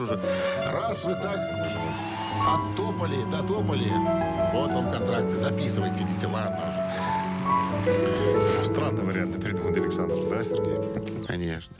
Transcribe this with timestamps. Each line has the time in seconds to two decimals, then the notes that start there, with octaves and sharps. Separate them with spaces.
0.07 F#2 D5
0.23 F#3 C#5
0.39 F#2 C#5
0.56 C#3 E5
0.71 F#2 D5
0.87 C#3 D5
1.03 F#2 E5
1.19 C#3 F#5
1.30 D5
1.35 E3 E5
1.52 G#2 E5
1.67 G#2
1.77 A5
1.82 E3
1.99 E3 G#5
2.14 E3 A5
2.30 G#2 A5
2.40 C#6
2.47 G#2 B5
2.62 G#2
2.78 F#3
2.94 G#2
3.09 F#3
3.26 F#3
3.42 F#3
3.57 G#2
3.73 F#3
3.90 E3 A5
4.05 E3 E5
4.21 F#2 G#5
4.37 F#2 E5
4.52 E3 E5
4.69 F#2 F#5
4.84 F#2 D5
5.00 F#2 B4
5.17 F#3 A4
5.33 G#2 C#5
5.48 G#2
5.59 G#2 D5
5.80 F#3 F#5
5.96 G#2
6.02 G#5
6.11 G#2
6.23 F#5
6.28 F#3
6.44 F#2 E5
6.52 F#5
6.59 F#2 E5
6.75 C#3 E5
6.92 F#2 G#5
7.00 B5
7.07 C#3 A5
7.23 F#3
7.39 C#3
7.46 C#6
7.49 B5
7.55 F#2
7.70 G#2 D5
7.86 G#2 B4
7.96 E4
8.02 E3 F#4
8.18 G#2 G#4
8.26 B4
8.34 G#2 A4
8.50 G#2
8.66 E3
8.82 G#2
8.98 F#2
9.14 E3
9.29 F#2
9.46 F#2
9.53 A4
9.61 F#2 G#4
9.78 E3 F#4
9.93 E3 G#4
10.09 F#2 B4
10.25 E3 A4
10.41 E3 G#4
10.51 B4
10.56 G#2 A4
10.72 E3 C#5
10.88 G#2
11.04 E3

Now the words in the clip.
уже. Раз вы так оттопали, дотопали, вот вам контракты. Записывайте, идите, ладно уже. Странные варианты придумает Александров, да, Сергей? Конечно.